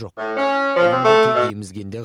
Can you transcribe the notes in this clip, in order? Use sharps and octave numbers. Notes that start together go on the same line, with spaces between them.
A2
C#4
F3
C4
A3
B2